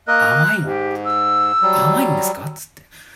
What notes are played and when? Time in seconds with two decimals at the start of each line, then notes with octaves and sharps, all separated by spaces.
0.08 A#3 A#4 D#5 F#6
0.65 G#2 G4
1.05 E6
1.63 F#3 G3